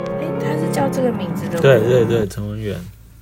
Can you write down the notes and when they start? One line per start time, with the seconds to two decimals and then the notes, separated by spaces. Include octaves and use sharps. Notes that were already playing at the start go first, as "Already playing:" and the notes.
Already playing: C#2 C#3 F3 A#4 C5 C#5
0.10 C#2
0.28 C#3 A4
0.35 A#4
0.43 C#2 A4
0.62 F3
0.80 C#2
0.96 G2
1.13 G#1
1.30 D3
1.47 F3
1.64 G2 A#4
1.82 G#1
1.98 D3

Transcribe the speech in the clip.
诶，他是叫这个名字对不对对对对，陈文远